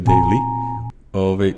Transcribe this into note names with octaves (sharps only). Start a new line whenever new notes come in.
A#2 C4 G#5 A#5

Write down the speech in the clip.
Lee, ovaj,